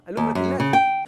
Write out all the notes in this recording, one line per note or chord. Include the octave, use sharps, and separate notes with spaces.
D#2
F#2
C#3
G5